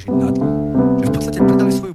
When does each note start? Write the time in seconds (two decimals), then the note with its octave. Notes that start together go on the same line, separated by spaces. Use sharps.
0.08 C3 G3 B3
0.41 D2
0.74 C3 G3 B3
1.07 D2
1.39 C3 G3 B3